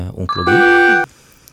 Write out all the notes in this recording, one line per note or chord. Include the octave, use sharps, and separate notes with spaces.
D6
F4 F#5 G5